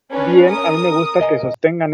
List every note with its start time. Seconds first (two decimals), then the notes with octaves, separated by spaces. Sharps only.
0.12 C#4 D4 B4
0.48 A#4 D#6
1.20 A#4 D#5 G#5